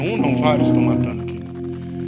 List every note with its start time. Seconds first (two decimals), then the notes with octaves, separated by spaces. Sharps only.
0.18 B2
0.58 B2 D#4